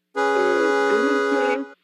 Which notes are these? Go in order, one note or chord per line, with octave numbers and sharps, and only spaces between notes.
C#4 G#4 B4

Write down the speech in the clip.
eh, dulces,